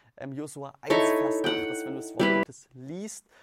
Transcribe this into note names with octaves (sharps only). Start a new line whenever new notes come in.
D#4 E4 A4 C#5
F#5 G5
G3 E4 B4